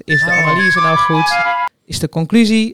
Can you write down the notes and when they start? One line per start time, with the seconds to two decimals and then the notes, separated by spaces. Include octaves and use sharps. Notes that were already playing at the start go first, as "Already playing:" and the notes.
0.10 A6
0.31 C#7
0.44 C6
0.59 G#6
0.76 D6
0.95 B5
1.13 G#5
1.30 F5
1.45 B5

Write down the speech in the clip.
Is de Oh. analyse nou goed? Is de conclusie?